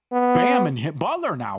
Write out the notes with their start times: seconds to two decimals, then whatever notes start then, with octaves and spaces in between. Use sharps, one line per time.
0.12 B3